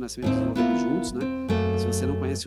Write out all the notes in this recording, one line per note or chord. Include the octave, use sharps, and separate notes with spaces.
D#2 A2 C4
B3 E4 F4 A#4
C4
F#2 A3 A#3